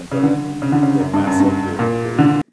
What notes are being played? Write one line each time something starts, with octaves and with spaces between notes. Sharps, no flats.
C#3
D3
C#3
D3
C#3
F#2
G2
F#2
G2
A#2
D3